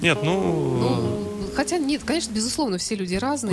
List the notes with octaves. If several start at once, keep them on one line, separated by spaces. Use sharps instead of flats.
G#3
F3
F#2
G#3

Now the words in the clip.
Нет, ну, Ну, хотя нет, конечно, безусловно, все люди разные.